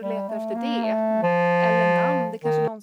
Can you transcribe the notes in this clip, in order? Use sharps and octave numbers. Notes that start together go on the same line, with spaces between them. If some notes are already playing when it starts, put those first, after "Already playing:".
G3
A3
A#3
A3
F3
D#3